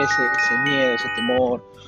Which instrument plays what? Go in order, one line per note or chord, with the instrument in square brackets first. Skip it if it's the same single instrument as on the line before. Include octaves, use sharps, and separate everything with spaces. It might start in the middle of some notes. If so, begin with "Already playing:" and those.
Already playing: [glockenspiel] G#5 D#6 F#6
A#6
A#6 D#7
C#7 F#7
D#7
F#7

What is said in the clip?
ese, miedo, ese temor,